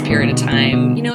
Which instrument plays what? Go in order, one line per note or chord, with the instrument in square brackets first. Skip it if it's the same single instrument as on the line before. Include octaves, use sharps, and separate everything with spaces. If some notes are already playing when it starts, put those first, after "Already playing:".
Already playing: [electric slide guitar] D3 G3 B3 D#4 G#4
[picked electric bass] A2
A#2
B2
A#2
B2